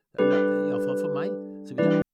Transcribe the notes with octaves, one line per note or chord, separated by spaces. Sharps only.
G3 D4 G4 A4 B4
E3 G3 D4 B4 D5